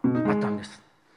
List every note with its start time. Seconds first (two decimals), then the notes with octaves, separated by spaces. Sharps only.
0.04 B2
0.15 D#4
0.25 G#3